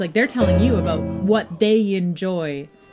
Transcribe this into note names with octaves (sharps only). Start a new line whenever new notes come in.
F2 A2 C#3 E4 C#5 D#5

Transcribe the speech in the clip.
like they're telling you about what they enjoy